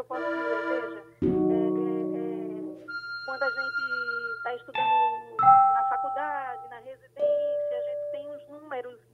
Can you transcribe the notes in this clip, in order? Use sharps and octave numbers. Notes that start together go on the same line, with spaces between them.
E4 A#4 D5
D#4 F#4
F6
A5
G5 E6
D5